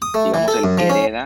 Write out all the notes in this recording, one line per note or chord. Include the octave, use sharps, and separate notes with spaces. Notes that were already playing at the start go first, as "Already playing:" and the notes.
D#6
A3
E3
A4
F#2
F3
C#4